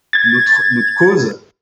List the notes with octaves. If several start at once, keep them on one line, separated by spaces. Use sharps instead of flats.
G#6 A6